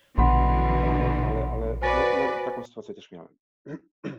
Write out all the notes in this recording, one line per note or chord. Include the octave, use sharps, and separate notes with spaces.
A#1 B2 D3 E3 F#5 B5 C6
F#4 B4 C5 D5 G#5 A6